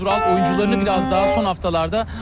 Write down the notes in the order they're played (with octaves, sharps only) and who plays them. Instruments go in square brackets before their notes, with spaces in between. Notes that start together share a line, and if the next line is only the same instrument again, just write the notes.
[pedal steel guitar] A4 [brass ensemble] F5
[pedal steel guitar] C4
G3
C4
[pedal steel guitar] G#4 [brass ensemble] D5